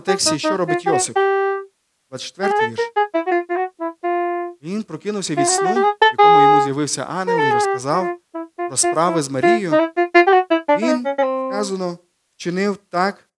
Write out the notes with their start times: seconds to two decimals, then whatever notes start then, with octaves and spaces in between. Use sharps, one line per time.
0.08 G4
0.26 D#4
0.44 D#4
0.68 F4
0.86 G4
0.92 F#4
1.16 G4
2.43 G4
2.51 G#4
2.59 A4
2.78 A#4
2.96 G#4
3.14 E4
3.27 F#4
3.31 F4
3.50 F4
3.56 F#4
3.80 E4
4.04 F4
5.37 F4
5.48 F#4
5.58 G4
5.65 F#4
5.76 G4
5.83 G#4
6.02 A4
6.19 G#4
7.28 A#4
7.39 A4
7.51 G#4
7.64 G4
7.93 F#4
8.00 F4
8.35 E4
8.59 F4
8.83 F4
9.07 E4
9.43 F4
9.72 D#4
9.79 E4
9.97 F4
10.15 F4
10.27 G4
10.33 F#4
10.51 E4
10.69 D4
10.82 E4
10.88 D#4
11.05 C#4
11.18 C#4
11.23 C4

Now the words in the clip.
тексті, що робить Йосип? 24 вірш. Він прокинувся від сну, в якому йому з'явився ангел і розказав про справи з Марією. Він, сказано, вчинив так,